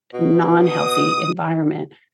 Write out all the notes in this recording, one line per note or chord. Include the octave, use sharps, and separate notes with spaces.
B2
D#6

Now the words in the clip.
non healthy environment,